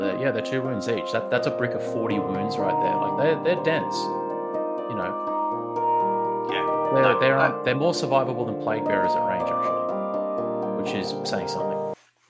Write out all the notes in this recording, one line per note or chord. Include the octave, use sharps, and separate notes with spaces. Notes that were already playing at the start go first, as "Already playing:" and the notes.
Already playing: C4 D#5
F3
C4
C4 F5
C4
G3
A#2 D#5
A#2
C4
D3
D3
D#4
G3 D5
G3
A#3
D#3 C5
G4
D#3
F4
G#3
C5
D#4 D5
D#4 D#5
D#4 D5
G#3 D5
D#4
A#2
F4 A#4
G3
G3
D#3 G4
D#5
D#3
D5
D4
C5
G#3 C5
D3
G#3
F3
D3
D3
A#3 F5
D#5
A#3
D#5
A#2
C4 D5
C4 D#5
G3 F5
D4 D#5
A#2 F5
G3 G5
D3 G5
F5
D3
G5
A#3
F5
G3 D#5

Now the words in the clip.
that, hmm. yeah, they're two wounds each. That that's a brick of forty wounds right there. Like they're they're dense. You know. Yeah. They're no, they're um, they're more survivable than plague bearers at range, actually which is saying something.